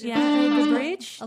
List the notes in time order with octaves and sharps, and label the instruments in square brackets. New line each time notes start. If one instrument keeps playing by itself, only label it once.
[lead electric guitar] D4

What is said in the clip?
Ja, eh, The Bridge.